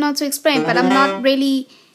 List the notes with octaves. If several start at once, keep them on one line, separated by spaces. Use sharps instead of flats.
D#3
E3
F3
F#3
G3